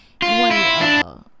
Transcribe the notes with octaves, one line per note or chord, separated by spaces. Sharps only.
F4
E4
D4